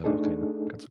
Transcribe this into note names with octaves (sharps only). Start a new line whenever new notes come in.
A3 D4 D#4 G#4 A4